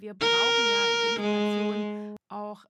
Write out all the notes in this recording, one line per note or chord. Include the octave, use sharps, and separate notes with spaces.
A#4
G#3